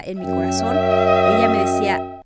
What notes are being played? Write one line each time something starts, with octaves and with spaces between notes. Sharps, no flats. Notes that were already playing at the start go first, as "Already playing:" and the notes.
F#2 E5 G5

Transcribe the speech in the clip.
en mi corazón, ella me decía,